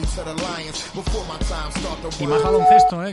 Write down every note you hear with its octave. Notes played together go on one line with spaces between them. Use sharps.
A4
F#5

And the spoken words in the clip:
to the lions. Before my time start to Y más baloncesto, ¿eh?